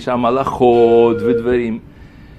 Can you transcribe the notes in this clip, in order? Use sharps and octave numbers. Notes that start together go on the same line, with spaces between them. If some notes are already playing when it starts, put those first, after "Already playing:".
A#4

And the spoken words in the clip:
שם הלכות ודברים.